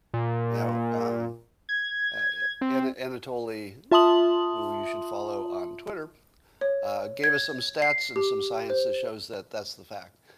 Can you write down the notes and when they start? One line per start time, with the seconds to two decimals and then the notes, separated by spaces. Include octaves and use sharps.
0.14 A#2
1.69 G#6
2.61 C4
3.91 F4 E5 A5 C6 D#6 F#7
6.61 C#5
7.24 G#6
7.82 C7
8.16 G4
8.70 C5